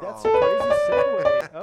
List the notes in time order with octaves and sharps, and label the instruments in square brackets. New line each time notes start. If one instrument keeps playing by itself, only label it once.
[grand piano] A4
B4
C#5
C#5
D5
B4
C#5
D5